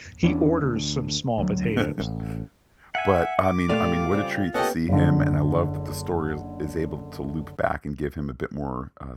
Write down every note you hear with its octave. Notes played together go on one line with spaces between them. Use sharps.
E2 E3 C#4 D4
D2
D2 F#3
D2
A1
E5 F#5 G#5
D6
A#2 A3 F4 G4 D5 F5
C#3 G3 C4
A#3 B3 C#4 G4 A4 D#5 F#5
F#1 D3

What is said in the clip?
he orders some small potatoes. but I mean, I mean, what a treat to see him, and I love that the story is, is able to loop back and give him a bit more uh,